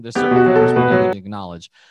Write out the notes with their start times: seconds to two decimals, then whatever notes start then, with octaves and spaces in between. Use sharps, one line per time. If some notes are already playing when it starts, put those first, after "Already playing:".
0.15 B3 G4
0.31 B2 F#4
0.46 F#3
0.56 A4
0.61 B2
0.76 B2 B4
0.91 F#3